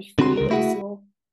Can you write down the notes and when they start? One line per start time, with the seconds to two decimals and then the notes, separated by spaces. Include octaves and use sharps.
0.19 D3 C4 F#4 B5 C6
0.37 C#2 A#4
0.50 A3 E4 F#4 G#4 F#5